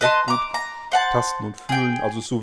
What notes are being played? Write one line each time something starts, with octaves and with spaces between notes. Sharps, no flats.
B4 D#5 A5 C6
A#5 D6
A#5
C5 F#5 A5
G#4 G5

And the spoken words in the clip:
recht gut tasten und fühlen. Also so